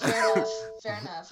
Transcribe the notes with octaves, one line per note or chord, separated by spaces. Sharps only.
A4 E5 B5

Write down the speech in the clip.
Fair enough. Fair enough.